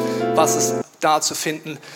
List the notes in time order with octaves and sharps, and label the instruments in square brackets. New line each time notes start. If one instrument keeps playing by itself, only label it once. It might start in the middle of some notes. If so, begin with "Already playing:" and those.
Already playing: [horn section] B2 A3 C4 [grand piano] B3 E4
[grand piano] F4